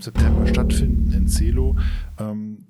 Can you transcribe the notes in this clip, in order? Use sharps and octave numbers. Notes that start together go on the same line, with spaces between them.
D1 A#1